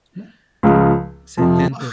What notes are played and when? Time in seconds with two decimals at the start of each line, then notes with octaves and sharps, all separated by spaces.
0.63 C#2 C#3 F3
1.37 F2 C3 F3